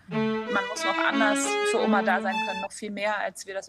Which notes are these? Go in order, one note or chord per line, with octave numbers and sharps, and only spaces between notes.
A3
B4
E4
C#4
G#4
A3
A5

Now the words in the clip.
Mhm. Man muss noch anders für Oma da sein können, noch viel mehr, als wir das